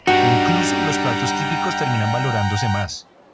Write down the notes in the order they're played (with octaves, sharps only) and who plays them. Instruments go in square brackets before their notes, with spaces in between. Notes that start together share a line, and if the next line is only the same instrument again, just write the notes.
[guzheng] G2 [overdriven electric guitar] G3 D#4 [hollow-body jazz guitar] F#4 [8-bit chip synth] F#5 G5 A#5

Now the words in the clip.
Incluso los platos típicos terminan valorándose más.